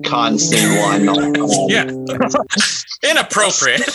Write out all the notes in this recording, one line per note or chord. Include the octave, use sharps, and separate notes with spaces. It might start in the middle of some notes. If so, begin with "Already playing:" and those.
Already playing: D3
E3
D3
C3